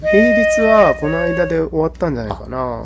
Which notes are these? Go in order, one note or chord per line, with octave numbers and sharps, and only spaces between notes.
D#5
C#5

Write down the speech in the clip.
平日はこの間で終わったんじゃないかな。